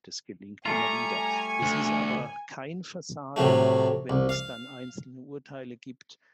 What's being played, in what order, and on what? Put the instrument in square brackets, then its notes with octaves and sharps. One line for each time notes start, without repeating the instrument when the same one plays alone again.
[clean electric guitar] G3 A3 F4 [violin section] G#5 [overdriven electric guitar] A#5 [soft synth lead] C#7
[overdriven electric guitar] D2
[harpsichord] A2 C3 F#3 A3
C2
F5